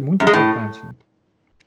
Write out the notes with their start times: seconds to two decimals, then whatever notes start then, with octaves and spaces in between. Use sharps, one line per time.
0.20 F#2
0.27 G#3
0.33 A2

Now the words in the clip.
muito importante. Né?